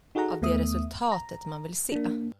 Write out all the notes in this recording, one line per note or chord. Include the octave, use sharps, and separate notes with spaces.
D#4 F#4 G#4 A4 F#5 A#5
D#2 A3 B3 E5 D#6
A#5
A#3 D4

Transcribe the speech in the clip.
av det resultatet man vill se.